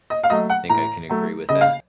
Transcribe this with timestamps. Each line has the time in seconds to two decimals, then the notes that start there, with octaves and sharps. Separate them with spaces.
0.10 D#5
0.24 F5
0.30 F#3 A3 D#5
0.50 F#5
0.69 A2 A#5
1.09 F#3 A3
1.49 C#3 D#5
1.61 F5